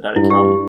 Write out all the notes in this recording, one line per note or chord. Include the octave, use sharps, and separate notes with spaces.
G2 E4
G4